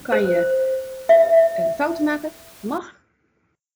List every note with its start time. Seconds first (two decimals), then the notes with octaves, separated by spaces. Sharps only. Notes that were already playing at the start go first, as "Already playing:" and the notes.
0.12 C5
1.09 E5